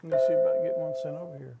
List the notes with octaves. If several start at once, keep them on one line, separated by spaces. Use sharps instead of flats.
C5 E5